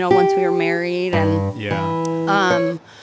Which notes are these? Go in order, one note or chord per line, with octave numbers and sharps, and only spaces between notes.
G4
G2
E3
C#5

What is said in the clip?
know once we were married and Yeah. um